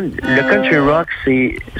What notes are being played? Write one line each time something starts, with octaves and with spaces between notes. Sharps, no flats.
C4 D#4 E5 F#6
B4 D5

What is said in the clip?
le country rock, c'est